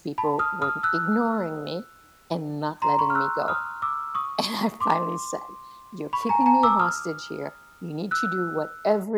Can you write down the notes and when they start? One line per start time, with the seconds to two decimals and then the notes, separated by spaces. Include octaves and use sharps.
0.18 A5 B5
0.39 D#6 F6
0.62 D#6 F6
0.83 E6 F#6
2.82 A#5 C6
2.99 B5 C#6
3.10 F6
3.15 E6 F#6
3.48 D#6 F6
3.82 D6 E6
4.15 C#6 D#6
4.80 C6 D6
6.13 B5 C#6
6.29 G#5 A#5
6.40 A5
6.46 G#5 A#5
6.63 D6 E6
6.79 D#6 F6
8.11 E6 F#6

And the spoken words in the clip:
people were ignoring me and not letting me go. And I finally said, You're keeping me hostage here. You need to do whatever